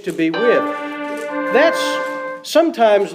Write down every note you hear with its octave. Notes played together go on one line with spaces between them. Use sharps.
D4 D5 G5
C5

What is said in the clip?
to be with. That's sometimes